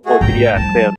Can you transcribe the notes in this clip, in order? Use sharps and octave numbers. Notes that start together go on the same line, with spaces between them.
A3 F#4 G#4
A2 G5 A#5
F3 G3 A5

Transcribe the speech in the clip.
podía hacer